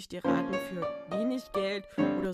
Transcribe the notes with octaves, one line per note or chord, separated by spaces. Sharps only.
C#3 F3 A#3 C#4 C5
C#5
D5
D#5
D5
G2 D3 G3 C4 C#5